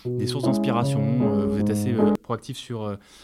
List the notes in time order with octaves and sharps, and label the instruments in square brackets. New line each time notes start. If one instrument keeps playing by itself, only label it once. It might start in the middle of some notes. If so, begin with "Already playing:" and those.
[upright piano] B2
G#3 C#4 E4
C#3
G#3 C#4 G#4
G#2
G#3 D4 A4